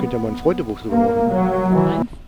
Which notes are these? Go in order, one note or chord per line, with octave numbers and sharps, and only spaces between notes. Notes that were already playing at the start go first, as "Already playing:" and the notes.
Already playing: B3
A#3
F#3
E3